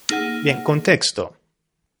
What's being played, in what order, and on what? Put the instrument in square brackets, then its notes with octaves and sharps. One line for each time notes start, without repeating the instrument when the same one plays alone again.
[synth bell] A#3 D#4 G#4 F#5